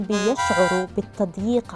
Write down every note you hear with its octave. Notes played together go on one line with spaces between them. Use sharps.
G#3
F5 G5 B5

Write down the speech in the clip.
بيشعروا بالتضييق